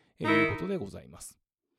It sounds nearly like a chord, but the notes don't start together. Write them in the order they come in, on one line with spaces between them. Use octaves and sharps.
D#4 D#3 E4